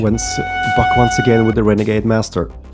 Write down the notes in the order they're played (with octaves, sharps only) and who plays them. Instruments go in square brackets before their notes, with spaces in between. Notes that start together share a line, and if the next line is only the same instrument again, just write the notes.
[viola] F#5